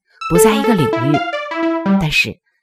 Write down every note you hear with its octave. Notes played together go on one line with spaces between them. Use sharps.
E6
A4
C#4
A4
A4
E4
F5
D5
E4
E4
G3